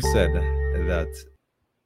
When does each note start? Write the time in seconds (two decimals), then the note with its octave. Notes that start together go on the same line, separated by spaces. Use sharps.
0.03 C#2 G4 A4 A#6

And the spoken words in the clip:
said that